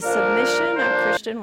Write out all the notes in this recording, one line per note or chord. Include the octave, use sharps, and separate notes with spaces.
D#2 D3 F3 A#3 D4 A#4
D#2 D3 F3 A#3 D4 C5